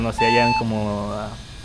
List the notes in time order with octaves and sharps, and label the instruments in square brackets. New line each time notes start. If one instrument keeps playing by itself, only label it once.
[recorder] A5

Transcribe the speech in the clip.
no se hayan como ah,